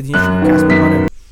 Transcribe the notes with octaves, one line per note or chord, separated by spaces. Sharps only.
F#2 F#6
D#3 B3
F#2 B6